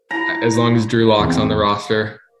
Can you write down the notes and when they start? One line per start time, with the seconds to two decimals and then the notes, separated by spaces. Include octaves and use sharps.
0.11 E4 A#5
1.19 E2 C4